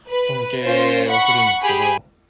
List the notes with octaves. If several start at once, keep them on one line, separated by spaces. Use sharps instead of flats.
B4
C#4 F4 C5
F#5 B5 C#6
G4 G#4 G#5 B5